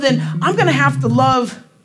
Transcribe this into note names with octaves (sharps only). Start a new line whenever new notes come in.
D#3
F3
C#3
C3
A#2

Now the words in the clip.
then I'm going to have to love